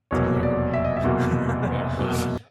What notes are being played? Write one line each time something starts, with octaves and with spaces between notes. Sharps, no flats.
F1 E2 B2 F#3 A#3 C#5
D5
E5
D#5
E5
F1 E2 B2 F#3 A#3
F1 E2 B2 F#3 A#3